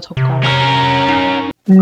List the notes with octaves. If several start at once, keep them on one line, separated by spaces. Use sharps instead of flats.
C3
C#4 A#4
D#4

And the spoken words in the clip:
젓가락. 음.